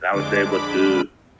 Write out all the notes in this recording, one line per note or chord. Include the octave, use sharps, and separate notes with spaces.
F2 D3 G#3 D4 D6
B5